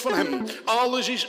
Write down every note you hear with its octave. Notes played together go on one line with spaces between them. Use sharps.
G#4
D4
B4
F#4
A3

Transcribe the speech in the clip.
van hem, alles is